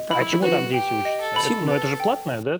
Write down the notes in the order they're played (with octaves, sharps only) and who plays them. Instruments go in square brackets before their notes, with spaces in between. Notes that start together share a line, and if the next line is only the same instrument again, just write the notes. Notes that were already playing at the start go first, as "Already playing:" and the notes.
Already playing: [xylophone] D#5
[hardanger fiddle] E4 [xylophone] B5
[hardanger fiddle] F#4 [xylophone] B4
[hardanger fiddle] G4 [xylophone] G5
[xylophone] D#5
[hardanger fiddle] A4
[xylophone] B5
[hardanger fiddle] A4 [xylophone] B4
[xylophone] G5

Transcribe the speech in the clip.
Так а и чему там дети учатся? Всему. Это, ну, это же платное, да?